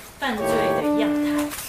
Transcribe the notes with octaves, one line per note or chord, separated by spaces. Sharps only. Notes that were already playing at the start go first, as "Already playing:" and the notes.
D#2 A2 G4 C#5
D4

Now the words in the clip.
犯罪的样态，